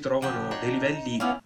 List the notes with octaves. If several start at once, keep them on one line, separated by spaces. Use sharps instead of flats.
C#3 F3 G4 F#5 G5
D4 D#4 C#5
B3 C#4 D#4 E4 D5 F5